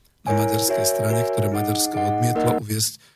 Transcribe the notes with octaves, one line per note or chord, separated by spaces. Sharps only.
E4 A#4 C#5 G#5
F#4 A#4 C#5 E5 G#5
F#4 A#4 C#5 E5 G#5
D#4 G#4 D#5 F#5
D#4 G#4 D#5 F#5
A#3 D#4 A#4 D#5 F#5